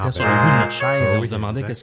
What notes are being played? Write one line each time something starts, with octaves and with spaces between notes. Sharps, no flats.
A#2 G#3 C5
C#5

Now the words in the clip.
Ah, ben sur le bout de notre chaise Ah et on oui, se demandait qu'est-ce